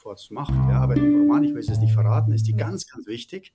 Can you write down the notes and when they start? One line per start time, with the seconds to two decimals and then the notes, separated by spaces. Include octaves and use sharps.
0.49 C2
0.96 D4
1.68 A2